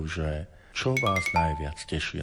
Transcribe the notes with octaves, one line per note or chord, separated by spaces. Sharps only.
C#7
D6
C7
C#7
A5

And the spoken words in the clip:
že čo vás najviac teší